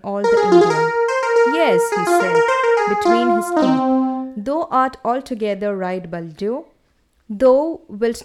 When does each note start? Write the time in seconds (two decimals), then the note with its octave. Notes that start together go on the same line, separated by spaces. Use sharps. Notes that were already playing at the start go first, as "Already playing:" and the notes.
0.24 A#4
0.37 G#4
0.52 F4
0.61 G#4
0.70 A#4
1.08 C5
1.23 A#4
1.36 A#4
1.92 G#4
2.07 F4
2.20 A#4
2.35 A#4
2.48 C5
2.63 A#4
2.77 G#4
3.05 F4
3.56 D#4
3.62 C4